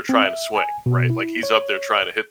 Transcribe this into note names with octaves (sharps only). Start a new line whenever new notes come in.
C4
E5
G#5
B2
E4
C#5